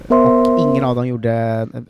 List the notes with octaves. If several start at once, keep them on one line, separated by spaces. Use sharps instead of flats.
B3 A#4 C5 E5 C6